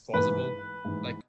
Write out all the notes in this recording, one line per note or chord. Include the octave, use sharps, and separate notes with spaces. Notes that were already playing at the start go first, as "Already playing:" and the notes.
G#2 E3 B4
G#2 E3